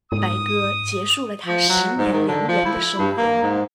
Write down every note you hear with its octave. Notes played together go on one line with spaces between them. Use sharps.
G#2 D#6
F3
F#3
G#2
D#3
D3
F3
E4
G2
A#3
G#2